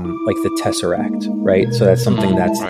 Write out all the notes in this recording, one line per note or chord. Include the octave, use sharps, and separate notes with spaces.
E4 D6
G#3 A#3 D#4
B2 A#4 G#6
G3 G#3 E4 E5 A5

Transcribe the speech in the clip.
like the tesseract, right? So that's something mm, that's right.